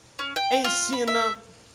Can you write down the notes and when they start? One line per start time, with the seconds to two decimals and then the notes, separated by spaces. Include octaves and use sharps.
0.19 C#4
0.36 G5
0.64 F4
0.93 B5
1.08 E5